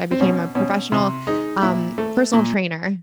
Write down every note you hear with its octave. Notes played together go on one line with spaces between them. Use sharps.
C4
B2 C#4
B2 C#4
C3
G#3 D#4
A#2 E4
A3
A#2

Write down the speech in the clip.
I became a professional um, personal trainer.